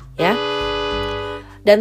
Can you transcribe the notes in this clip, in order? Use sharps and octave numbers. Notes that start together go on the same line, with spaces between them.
D4 G#4 B4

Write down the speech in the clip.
ya. Dan